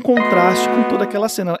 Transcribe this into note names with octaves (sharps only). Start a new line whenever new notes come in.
A3 B3 F#4 D#5 C6